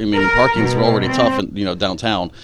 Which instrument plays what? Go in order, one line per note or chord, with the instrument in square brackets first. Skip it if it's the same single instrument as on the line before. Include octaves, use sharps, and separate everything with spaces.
[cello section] A#4
B2
C4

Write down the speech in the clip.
I mean, parkings were already tough, in you know, downtown.